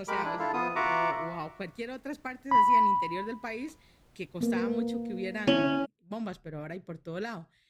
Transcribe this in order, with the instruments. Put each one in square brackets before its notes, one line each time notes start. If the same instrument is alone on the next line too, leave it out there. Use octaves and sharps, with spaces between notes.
[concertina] G#3 G4 A#4 B5 D6
D4 E4
E4 F4 A4 F5
B3 F4 D#6
F4 F#4 E5 F#5 A#5 D6
[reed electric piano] B5
[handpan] A#3 B3
[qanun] C#4 [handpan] E4